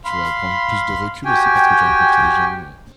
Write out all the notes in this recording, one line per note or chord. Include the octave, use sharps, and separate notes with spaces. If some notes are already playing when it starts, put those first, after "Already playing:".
F5 B5 C6
F#4 G4 G5 G#5